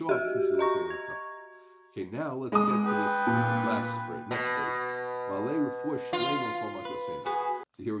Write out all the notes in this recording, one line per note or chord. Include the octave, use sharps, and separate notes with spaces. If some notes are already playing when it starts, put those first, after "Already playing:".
F#4 G4
D#5 A#5 C#6
G#6
G#3 D#6
B4 G5
A#2
B2
F4
B4
F#4 G#4 B4